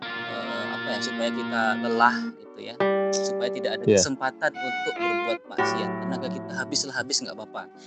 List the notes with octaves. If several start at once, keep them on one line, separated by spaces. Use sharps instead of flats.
A#3 F4
G3
F#5
F4
A2 F#3 F#4 G4